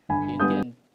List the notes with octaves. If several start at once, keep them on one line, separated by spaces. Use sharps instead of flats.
G1 G#5 B5
G3 B3 D#6 G6